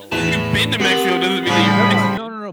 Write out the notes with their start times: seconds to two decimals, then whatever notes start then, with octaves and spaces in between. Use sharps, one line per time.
0.12 E2 A2 B4 E5 A5
0.80 B3 C4 G4 A#4 F#5
1.47 A2 C#3 E3 F3 G3 B5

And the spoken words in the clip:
Just because you've been to Mexico doesn't mean that you're That's not, Mexican. no, no, no.